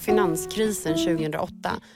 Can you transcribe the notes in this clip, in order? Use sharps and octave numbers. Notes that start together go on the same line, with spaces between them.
F#4
E4